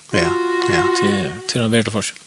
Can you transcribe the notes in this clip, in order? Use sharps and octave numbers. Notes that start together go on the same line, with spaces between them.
F4 F#4